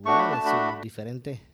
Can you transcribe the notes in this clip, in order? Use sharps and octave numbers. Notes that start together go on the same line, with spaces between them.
A3 D4 F#4 C#6
B5
A5
A3 D4 F#4 B5